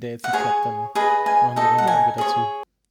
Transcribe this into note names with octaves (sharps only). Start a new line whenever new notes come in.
F#5
G#4 C#5 G#5
G#4 B4 D#5
G#5
D#4 A4 D#5
F#5
G#5
G#4 C#5